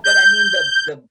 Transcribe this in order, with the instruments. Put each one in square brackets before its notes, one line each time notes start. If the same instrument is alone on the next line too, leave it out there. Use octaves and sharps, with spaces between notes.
[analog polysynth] G6